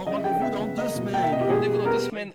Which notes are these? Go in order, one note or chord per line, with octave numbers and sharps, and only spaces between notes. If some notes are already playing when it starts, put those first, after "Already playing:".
C#3 D#5
E5
C#3 G5
B3 E5
C#3
A#3 D#5
B2
A#3 G5
E5
A#3 D#5
G4
B2 G#4
G3
B3 A#4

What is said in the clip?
en rendez-vous dans deux semaines. Rendez-vous dans deux semaines.